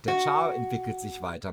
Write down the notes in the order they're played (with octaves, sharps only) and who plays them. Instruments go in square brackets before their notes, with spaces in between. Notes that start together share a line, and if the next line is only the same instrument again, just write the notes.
[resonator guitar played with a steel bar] F#4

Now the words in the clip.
Der Char entwickelt sich weiter.